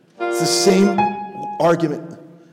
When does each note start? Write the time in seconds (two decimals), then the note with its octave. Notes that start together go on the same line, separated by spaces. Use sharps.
0.17 G3 A#3 F4
0.98 G#5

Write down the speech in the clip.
It's the same argument,